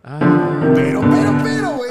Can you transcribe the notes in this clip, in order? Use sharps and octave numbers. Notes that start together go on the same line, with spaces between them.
D3 F3
C3 D#3
B2 D3